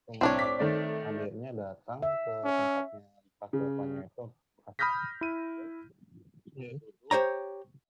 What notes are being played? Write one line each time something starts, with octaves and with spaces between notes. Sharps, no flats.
C2 C4 D4 C#5
D6 B6
D#3 A3 D5
E5
C#4
C#3
B5 D#6 F6 G6 A#6 B6
E4 D#7
G4 C5 C#5 A#5